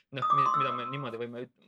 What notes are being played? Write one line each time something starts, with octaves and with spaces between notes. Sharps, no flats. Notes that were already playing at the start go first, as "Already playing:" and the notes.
D#6
D6
D#6
C6
E6